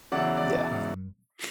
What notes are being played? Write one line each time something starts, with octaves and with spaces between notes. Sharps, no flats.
E2 C#3 F#3 C#4 E4 D5 F#5
D5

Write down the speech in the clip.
yeah. Um,